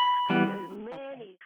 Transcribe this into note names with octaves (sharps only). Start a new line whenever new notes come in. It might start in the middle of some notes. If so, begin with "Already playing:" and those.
Already playing: B5
E3 G3 B3